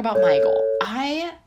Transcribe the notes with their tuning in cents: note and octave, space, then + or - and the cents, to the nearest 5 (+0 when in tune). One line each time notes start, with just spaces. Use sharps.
A4 +20 C#5 +0